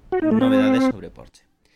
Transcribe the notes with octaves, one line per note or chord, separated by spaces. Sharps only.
F#4
D#4
A3
C4